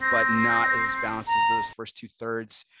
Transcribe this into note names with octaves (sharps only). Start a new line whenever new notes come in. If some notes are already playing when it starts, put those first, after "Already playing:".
C4 A#6
A#5